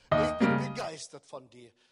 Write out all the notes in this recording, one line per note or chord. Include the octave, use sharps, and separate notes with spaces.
D#2 D#5
C#3 G3 A#3